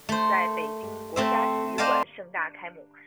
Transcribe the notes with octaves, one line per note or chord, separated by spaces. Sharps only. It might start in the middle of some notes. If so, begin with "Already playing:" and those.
A3 C5
A3 C4 E5
C5 D5 D#5 F5 G5 A5